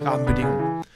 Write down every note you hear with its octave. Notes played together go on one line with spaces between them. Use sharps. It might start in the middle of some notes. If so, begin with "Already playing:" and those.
Already playing: D3
D4
B3
C#3
E3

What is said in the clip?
Rahmenbedingungen.